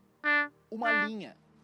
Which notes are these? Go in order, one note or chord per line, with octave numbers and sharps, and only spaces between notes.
D4
D4